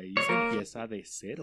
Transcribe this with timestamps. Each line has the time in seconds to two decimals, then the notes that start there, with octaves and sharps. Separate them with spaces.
0.17 C#5
0.29 A#3 A#4